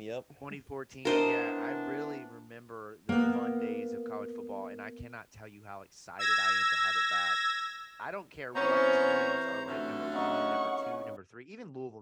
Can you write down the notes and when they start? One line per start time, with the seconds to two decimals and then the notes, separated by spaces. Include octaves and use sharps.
1.05 E3 B3 D4 A#4 C5 D#5
3.09 A#3 B3
6.19 E6 G#6 A#6
8.55 C3 E3 B3 C#4 C5 C#5 A#5
9.68 D3 F#3 A3 C#4
10.13 C#3 D#4 D#5 F#5 C#6